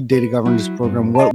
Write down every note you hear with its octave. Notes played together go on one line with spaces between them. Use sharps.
B4
F#3 E4 F#4
G2 B3 C4
D#5 A5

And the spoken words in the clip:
data governance program, what